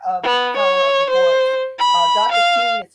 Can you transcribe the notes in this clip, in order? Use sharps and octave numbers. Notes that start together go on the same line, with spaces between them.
B3
C#5
C5
B5
F5